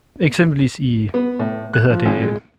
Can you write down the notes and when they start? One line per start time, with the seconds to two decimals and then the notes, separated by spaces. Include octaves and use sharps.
1.14 B3
1.39 A2
1.73 F#6
1.90 F3
2.06 G#1
2.23 G#3